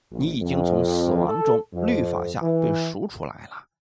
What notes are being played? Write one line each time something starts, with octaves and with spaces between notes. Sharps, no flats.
A#1
F2
A4
F2
E3